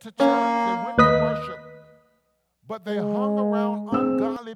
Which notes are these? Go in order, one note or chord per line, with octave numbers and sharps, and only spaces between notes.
A#3 C#4
D#2 B4 D#5 B6
G#3
C4 G#4 E6